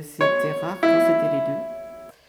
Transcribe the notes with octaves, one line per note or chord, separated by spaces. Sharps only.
C#5
E4